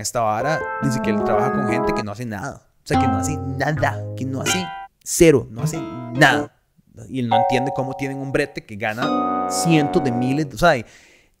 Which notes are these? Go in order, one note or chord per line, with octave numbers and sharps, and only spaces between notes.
C5
A4
A3
G#3
F#4
G#4
G#3
E4
G#4
F#2 C4
G#2
B4 F5 G5
D3 D#3
D#4 E4 F5
D#4 C5
D3
C#5 F#5 G5 A#5
F#2 B3 D4 C5 F#5 D#6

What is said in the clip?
esta vara dice que él trabaja con gente que no hace nada. O sea, que no hace nada, que no hace cero, no hace nada. Y él no entiende cómo tienen un brete que gana cientos de miles, o sea,